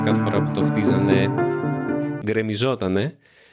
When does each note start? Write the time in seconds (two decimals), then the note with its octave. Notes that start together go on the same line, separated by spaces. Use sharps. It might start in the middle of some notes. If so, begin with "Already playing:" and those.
Already playing: A2 D3
0.11 A2
0.36 D3
0.61 D3
0.87 C3
1.12 C3
1.38 F4
1.63 D3
1.89 D4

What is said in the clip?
κάθε φορά που το χτίζανε γκρεμιζότανε